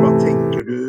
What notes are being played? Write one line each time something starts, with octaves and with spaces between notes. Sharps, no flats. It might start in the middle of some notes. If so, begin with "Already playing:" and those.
Already playing: C3 E3 A3